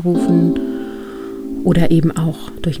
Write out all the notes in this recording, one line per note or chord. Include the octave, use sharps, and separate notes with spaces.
A3 C4 C#4 E4 G4